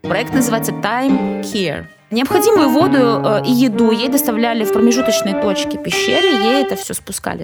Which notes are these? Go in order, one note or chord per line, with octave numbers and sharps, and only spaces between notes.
D#3 D#4 A#4
D3 D#3 A#3 C#4 D5
G3 D4 G#4 A4 C5 D5
D#5
G#4
D#4
C#3
A#3
D4
G4
E5
D4
G4